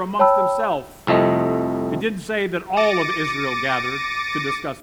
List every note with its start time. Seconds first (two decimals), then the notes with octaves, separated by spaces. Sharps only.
0.19 C#5 G5 A5 B5 E6
1.07 C2 F2 A3 D#5
2.76 D6 A6 A#6 C#7 D#7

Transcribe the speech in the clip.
amongst themselves. It didn't say that all of Israel gathered to discuss